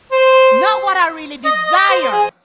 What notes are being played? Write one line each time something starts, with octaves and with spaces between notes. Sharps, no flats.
C5
D#5
D#5
C5
G#4